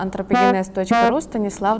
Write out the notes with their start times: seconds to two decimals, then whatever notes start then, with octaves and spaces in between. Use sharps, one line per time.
0.33 B3
0.91 A#3